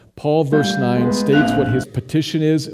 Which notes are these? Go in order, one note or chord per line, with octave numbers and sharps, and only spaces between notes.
G3 F5 G6
G#3 B3
A#1 C4 F5 F#6 F7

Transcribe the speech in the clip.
Paul, verse 9, states what his petition is.